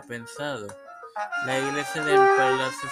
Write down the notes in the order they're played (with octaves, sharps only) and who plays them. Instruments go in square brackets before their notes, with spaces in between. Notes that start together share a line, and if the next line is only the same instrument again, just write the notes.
[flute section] G4